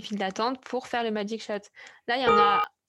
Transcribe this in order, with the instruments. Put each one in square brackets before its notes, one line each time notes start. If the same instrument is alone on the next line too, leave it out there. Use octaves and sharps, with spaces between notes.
[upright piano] A#4 [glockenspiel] G#5 D#6 F7